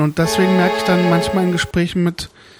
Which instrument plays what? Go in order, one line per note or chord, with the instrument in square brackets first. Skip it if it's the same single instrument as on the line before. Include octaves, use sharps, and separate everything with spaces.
[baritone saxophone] A3 [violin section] G#4 C#5